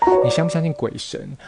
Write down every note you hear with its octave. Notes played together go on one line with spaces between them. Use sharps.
A#5
F#4
C#5
B4
D5